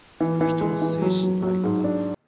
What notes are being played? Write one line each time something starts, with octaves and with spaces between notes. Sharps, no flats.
E3
E3
G#3
E3
F#3
F#3
F#3
G#2
D4